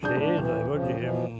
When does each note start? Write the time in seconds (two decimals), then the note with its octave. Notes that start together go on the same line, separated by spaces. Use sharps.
0.03 D#1 D4 G#4 G6
0.17 A2 D3 D4
0.39 D#1 E3
0.71 C#3 F3
0.97 B2 E3 F3